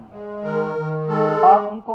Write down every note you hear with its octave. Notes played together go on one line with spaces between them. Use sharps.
G#3
D#3 A#4
D#3
G#3 A4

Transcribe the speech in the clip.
गए। और उनको